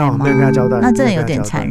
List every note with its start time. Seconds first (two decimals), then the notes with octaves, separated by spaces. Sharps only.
0.25 A3 G4